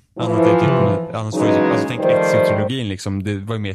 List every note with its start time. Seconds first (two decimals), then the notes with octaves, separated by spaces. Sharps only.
0.18 E3 F3
1.33 C#3 E3 F#3 G#3 D#4
1.99 D#3 F3 G3 A3 C5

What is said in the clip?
Annat är typ, med, annars var typ, alltså tänk Ezio-trilogin liksom, det var ju mer